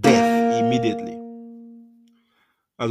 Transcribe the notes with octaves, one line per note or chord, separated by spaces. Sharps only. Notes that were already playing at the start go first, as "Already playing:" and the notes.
A#3 A#4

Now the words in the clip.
death immediately. That's